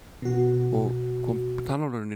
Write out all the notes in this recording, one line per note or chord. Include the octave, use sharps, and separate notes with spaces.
B2 F#4